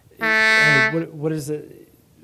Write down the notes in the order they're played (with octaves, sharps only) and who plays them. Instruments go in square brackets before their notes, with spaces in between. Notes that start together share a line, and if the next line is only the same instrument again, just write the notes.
[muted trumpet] A3